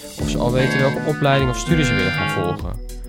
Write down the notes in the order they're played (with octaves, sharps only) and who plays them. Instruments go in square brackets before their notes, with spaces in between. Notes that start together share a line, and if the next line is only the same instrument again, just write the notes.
[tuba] D2 [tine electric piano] D#3 A3 D4
[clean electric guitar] B2 [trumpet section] C5 C#5
[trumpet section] B3
[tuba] A2 [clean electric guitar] F4
[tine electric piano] D3 D#3 [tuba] B3 [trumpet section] D4 F5 G5
[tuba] G#2 [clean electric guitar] C#4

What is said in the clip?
of ze al weten welke opleiding of studie ze willen gaan volgen.